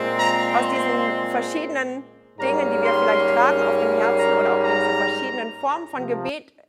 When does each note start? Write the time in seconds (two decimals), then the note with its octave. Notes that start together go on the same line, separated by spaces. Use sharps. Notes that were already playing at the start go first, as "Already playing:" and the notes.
Already playing: A#2 G#3 C4
0.17 A#5
0.61 C6
2.39 G#2 G3 A#3 C#4 A#5
2.84 C6
4.18 A#5
4.63 A#5
5.97 C3 F3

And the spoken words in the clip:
aus diesen verschiedenen Dingen, die wir vielleicht tragen auf dem Herzen oder auch diese verschiedenen Formen von Gebet,